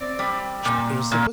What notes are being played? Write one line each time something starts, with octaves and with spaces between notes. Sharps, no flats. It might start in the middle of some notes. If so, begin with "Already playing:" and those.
Already playing: C4 D5
G3
A#2
A#2